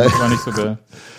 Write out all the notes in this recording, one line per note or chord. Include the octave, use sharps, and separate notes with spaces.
C#6
C6
F#6